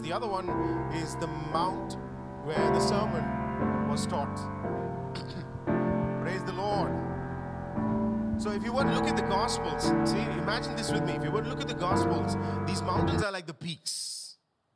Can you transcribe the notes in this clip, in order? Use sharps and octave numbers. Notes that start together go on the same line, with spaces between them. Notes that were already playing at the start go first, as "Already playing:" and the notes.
Already playing: A#2 A3
C2 C3 E3 A#3 F4
E2 C3 G3
D2 C3 G3 C4 F4
G2 D3 A3 C4
C3 F3 A#3
C3 F3 A3 D4
F1 E2 C3
A1 A2 G3 D4
E1 E2 E3 A3
E2 D3 A3 E4
E1 E2 D3
G1 G2 F3 A#3 E4
G1 F2 E3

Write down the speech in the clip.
The other one is the mount where the sermon was taught. Praise the Lord. So, if you were to look at the Gospels, see, imagine this with me. If you were to look at the Gospels, these mountains are like the peaks.